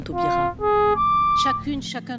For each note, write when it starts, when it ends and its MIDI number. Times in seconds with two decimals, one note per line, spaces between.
0.15 0.49 65
0.61 0.95 68
0.96 1.56 86